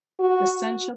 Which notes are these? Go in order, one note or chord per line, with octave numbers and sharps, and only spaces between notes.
F#4